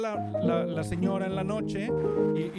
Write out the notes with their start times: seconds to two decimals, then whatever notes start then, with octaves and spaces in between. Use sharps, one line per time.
0.14 G#2 F5
0.34 D#5
0.43 F3 A#3 A#4
0.52 C5
0.73 G#2
1.01 F3 A#3
1.30 D#2
1.59 D#3 G#3
1.88 D#2 A#4
2.04 G#4
2.16 D#3 G#3 A#4